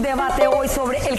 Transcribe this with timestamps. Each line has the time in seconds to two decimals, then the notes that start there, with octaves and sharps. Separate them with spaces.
0.18 F4
0.30 F#5
0.41 D5
0.52 D5